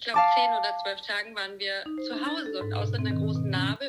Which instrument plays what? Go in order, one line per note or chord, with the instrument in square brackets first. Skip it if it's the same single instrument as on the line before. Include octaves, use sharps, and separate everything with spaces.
[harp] F5 A5 D6
[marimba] D#4
C5
D4
A6
A4
G#2
B2
C4
D#3
B2
C#4